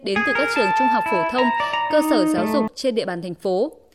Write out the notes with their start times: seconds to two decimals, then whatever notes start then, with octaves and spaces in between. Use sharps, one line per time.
0.16 G#4
0.35 A#4
0.56 A5
1.06 E4
1.38 A#5
1.60 D5
1.73 A#5
1.90 D#4
2.38 A3